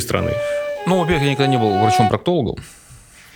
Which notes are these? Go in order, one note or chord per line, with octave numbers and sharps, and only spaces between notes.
D5
G#4
F#4
F#4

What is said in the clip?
страны. Ну, во-первых, я никогда не был врачом-проктологом.